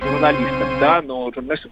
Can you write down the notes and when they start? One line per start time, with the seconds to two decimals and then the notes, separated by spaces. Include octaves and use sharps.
0.01 B1 C#3 C4 C#4 C5 D#7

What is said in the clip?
журналистов, да, но журналистов